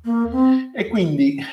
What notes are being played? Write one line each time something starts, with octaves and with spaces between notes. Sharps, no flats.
A#3
C4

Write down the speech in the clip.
E quindi